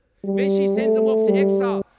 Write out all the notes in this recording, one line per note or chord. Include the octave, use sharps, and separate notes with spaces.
G3
A3
G3